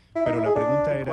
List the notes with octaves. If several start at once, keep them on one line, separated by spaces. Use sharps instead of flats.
E4
D#4
E4
G#4
D4